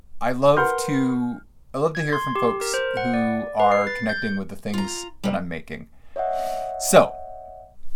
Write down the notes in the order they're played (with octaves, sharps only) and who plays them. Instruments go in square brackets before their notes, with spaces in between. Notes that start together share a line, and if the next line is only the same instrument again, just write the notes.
[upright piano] A#4 B4 F#5 C6 F6 G6
[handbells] G#6
C6
G4
A#4
C5
F#5
D5
B4
C7
A6
G6
[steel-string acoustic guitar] F4 A#5
C3 G3
[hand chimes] C#5 D#5 E5 F#5